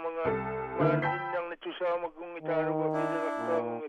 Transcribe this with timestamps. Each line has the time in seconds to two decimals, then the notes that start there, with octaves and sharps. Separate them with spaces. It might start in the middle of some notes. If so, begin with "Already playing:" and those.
0.25 C2 A4 A6
0.80 D3 D#3 A#3 E4 B4
1.02 G5 A5 B5 E6 G6 B6
2.43 D#3
2.93 D4 E4
3.38 A#2